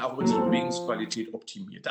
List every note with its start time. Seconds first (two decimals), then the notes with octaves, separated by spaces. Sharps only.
0.21 F#3
0.29 A4
0.38 C4
0.46 F3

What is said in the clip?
auch unsere Bewegungsqualität optimiert.